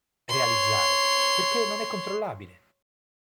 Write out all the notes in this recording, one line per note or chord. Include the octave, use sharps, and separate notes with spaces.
C#5 C6